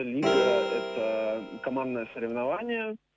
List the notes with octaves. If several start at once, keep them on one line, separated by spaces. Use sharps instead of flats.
G3 C4 E4 A#4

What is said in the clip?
Лига– это командное соревнование,